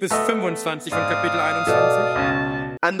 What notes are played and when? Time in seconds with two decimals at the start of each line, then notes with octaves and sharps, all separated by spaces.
0.10 A3 B3 A4 D#5
0.92 G#2 D5 F5 D#6
1.67 B2 A4 D5
2.15 C#2 C#4 A5